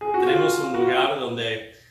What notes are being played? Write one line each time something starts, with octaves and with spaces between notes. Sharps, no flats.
G#4
F#4
F4
F#4
F4